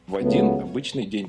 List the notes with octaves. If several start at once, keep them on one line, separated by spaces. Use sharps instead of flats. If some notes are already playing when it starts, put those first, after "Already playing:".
C#2 C#3 F#3 A3 B3